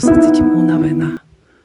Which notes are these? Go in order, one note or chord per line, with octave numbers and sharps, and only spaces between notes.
B3 D#4 E4